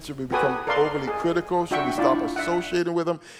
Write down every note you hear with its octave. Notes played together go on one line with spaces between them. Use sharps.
F#4 G4 A4 B4 G#5 D#6
A4 A#4 D5 F5 C6
G#4
D4 F#4 E5 G5 C#6
D4 E4 F4 D5
E5 F#5